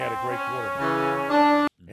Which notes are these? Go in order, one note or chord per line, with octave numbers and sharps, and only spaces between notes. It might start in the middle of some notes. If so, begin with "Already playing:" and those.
Already playing: C4
C#4
C#3 E3
D4